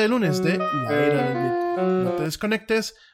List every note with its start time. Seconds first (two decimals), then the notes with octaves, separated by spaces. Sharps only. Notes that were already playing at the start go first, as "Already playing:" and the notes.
0.23 F#3
0.60 D#5
0.89 D3
1.17 B3
1.35 F4
1.77 F#3
2.05 F3